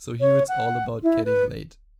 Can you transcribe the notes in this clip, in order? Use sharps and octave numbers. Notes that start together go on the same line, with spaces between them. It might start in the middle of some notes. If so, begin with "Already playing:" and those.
C#5
F#5
E4
B4